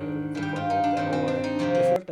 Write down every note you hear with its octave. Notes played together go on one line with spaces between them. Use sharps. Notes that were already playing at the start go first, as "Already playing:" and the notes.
Already playing: G#2 D#3 D4
G2 D#3
G4
F4
D#4
D4
G2 D#3 C4
C4
D4
D#4
F2 C3 D#3 C4
A#3